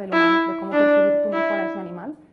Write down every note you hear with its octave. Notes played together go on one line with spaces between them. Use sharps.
E4
D4
E4